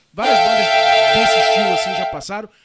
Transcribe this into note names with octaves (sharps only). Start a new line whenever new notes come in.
A4 E5 F5 G5